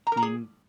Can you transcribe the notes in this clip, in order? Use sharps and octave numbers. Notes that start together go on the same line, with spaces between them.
A#5
A#4
A#5
G#4